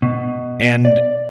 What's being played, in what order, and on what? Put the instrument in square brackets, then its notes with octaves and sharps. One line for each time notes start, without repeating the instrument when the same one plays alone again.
[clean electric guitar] B2
D5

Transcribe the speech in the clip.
And